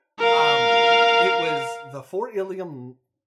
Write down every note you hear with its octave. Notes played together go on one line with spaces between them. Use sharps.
A#4 F5